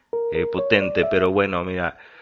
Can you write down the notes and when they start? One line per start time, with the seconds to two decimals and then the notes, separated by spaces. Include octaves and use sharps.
0.13 A#4
0.35 A#4
0.59 C#5
0.81 D5
1.03 E5